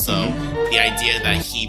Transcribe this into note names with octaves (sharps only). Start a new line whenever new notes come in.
E3
D3
A#4
F5
A5
A4
E2